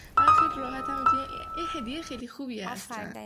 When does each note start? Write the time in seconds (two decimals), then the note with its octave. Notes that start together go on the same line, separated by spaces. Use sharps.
0.17 E6
0.28 D#6
0.38 E6
1.06 E6